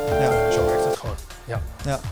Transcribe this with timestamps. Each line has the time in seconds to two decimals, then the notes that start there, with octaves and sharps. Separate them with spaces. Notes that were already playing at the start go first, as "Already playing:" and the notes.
Already playing: D3 F5
0.11 A3 G5
0.31 F5
0.50 F3
0.67 G4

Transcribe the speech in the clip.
Ja. Zo werkt het gewoon.